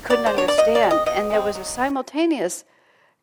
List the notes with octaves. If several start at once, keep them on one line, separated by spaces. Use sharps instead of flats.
F#3 D5
C5
B3 D4 C#5
D5
B2 D#5
D5
G#3 C4
D#5
B2 D#5
G#3 C4
F#3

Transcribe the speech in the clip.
couldn't understand. And there was a simultaneous